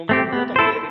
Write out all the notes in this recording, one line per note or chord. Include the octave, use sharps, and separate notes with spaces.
A3 C4 G4
B3
E4 A4 C5